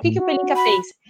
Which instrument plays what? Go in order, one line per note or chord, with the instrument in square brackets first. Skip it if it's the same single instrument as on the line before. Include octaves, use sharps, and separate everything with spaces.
[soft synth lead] A2
F#4
[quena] B5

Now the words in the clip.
que, que o Pelinka fez?